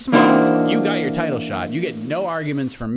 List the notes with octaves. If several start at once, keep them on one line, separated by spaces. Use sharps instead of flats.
E3 A#3 D4 D#4 F#4 C5